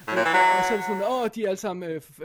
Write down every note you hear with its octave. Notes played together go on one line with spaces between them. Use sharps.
A2
A#2
E3
F#3